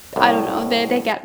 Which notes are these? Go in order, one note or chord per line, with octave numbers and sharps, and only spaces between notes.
C2 A2